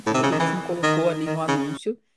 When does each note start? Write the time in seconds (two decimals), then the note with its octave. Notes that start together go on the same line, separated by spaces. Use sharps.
0.06 A2
0.14 C3
0.23 C#3
0.32 D#3
0.40 E3
0.83 D#3
1.27 D#3
1.48 C#3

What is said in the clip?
como ele mesmo colocou ali no anúncio,